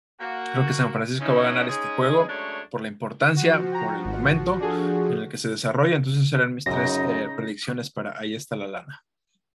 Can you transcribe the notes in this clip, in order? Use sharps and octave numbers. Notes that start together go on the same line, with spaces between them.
A#3 F#4
C#4 D#4 E4
G#3 C#4 D#4 G#4
F#2 G#3 A3 D4 C#5
F3 F#4
G5 A#5
G#1
D4 G#4 A4
F#2 C#3 D#4 A#6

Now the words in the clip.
Creo que San Francisco va a ganar este juego por la importancia, por el momento en el que se desarrolla. Entonces serán mis tres eh, predicciones para ahí está la lana.